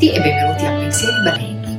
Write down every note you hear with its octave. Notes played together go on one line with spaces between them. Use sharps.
F#5
D4
F#6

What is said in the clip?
tutti e benvenuti a Pensieri Balenghi.